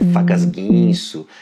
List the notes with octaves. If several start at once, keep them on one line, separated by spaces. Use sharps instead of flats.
F3
F3